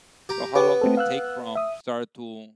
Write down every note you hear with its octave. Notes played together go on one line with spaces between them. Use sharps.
G4 A#5
B3 G4 C#5 D6
A3 C4 A4
F5 E6 F#6
E5 D#6